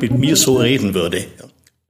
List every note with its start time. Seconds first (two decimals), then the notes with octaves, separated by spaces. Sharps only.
0.11 B2 C#4
0.25 C#4
0.32 G3
0.40 D#4
0.53 B2 D#4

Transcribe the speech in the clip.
mit mir so reden würde.